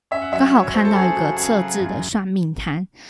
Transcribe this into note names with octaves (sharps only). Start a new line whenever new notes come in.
C#4 E5
F#5
F#3 E5
F#3 C#5
C#5
F#3 C5
A4
C#4 G#4
C#3 F#4
C#3 G#4
F#3
F#2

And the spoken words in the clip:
刚好看到一个测字的算命摊，